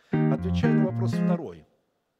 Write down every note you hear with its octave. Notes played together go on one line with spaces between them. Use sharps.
D#3 A#3 D#4 G4
F2
D#3 A#3 D#4 G4
A#2
F3 G#3